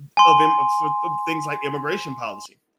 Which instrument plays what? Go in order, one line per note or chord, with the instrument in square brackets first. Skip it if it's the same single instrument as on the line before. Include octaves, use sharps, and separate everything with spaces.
[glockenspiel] G#5 C6